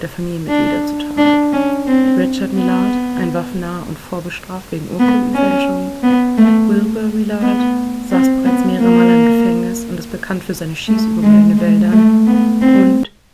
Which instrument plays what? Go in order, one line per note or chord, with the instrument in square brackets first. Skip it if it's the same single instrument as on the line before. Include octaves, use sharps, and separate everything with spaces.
[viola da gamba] D4
D4
C#4
C4
B3
B3
C#4
B3
A3
B3
C4
B3
A#3
A3
G#3
G#3
A3
B3
C4